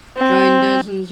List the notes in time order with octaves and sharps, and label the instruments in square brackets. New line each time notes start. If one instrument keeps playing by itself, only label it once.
[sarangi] C4